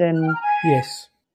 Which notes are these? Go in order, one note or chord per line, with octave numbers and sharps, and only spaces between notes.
F#6
G5
F6
A#5
G#5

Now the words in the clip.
and Yes.